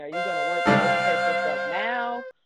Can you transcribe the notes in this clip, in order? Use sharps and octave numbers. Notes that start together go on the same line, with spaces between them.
C5 F5
C2 G3 A4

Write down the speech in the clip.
Are you going to work to educate yourself now